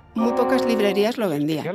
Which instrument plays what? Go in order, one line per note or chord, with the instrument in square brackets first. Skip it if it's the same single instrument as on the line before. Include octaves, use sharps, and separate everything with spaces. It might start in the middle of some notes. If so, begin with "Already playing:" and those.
[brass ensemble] C4 [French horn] F#4 [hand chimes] D5 A#5 D6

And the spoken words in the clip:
Muy pocas librerías lo vendían.